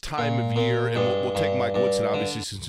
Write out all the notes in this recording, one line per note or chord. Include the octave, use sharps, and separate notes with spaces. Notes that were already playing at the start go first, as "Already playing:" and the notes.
A#2
A#2
G2 G#3
G2
G2
D3